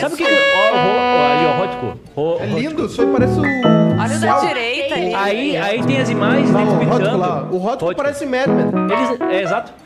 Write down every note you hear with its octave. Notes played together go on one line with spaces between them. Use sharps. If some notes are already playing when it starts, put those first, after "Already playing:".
C#5
B3
C#4 G4
D#1 F#4
A6 B6
E3 A3 D#5 E6 F#7
A2
F#5 G#5 C#6 D#6
B2 D#3 E3 G#3 B3
E3 G#3 B3
F#3 D#4 D#6
D5 E5 A#5 C#6
E4 F#4
E5 F5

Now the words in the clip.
Sabe o que que... Ó, o Ro- ali, ó, Rothko. Ro- É lindo, isso aí parece o, o Olha o da direita ali. Aí, aí tem as imagens deles o pintando. O Rothko parece Mad Men. Eles, é exato.